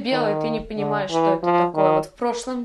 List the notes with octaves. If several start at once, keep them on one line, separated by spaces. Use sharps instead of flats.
D#3
D3
E3
F3
D#3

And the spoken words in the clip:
белый, ты не понимаешь, что это такое. Вот в прошлом